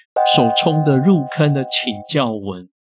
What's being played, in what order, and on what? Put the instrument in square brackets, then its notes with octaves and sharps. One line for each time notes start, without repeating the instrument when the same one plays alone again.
[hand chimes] C5 D#5 F#5 G5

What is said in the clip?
手冲的入坑的请教文，